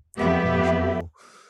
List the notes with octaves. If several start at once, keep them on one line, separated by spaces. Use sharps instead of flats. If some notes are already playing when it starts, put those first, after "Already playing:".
F2 B3 G4 E5